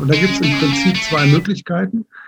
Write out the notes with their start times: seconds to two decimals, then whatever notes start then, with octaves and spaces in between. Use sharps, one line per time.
0.13 G#3
0.28 C#4
0.42 A3 D4
0.52 G#3
0.55 A3 C#4
0.73 A#3
0.95 A3
1.18 G3